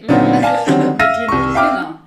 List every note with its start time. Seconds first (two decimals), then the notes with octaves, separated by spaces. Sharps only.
0.09 A#2 D3 F#3 B3 C4 D#4
0.42 D5 F5 G#5 A5
0.67 D3 D#3 F#3 G3 C4
0.99 E5 F5 E6 F6 A#6 D#7
1.28 C2 C#6
1.54 E5 F5 G5 D6 F6